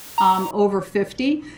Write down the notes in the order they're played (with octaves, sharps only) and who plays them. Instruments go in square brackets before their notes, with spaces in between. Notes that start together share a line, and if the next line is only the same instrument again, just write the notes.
[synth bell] A#5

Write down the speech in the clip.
um, over 50.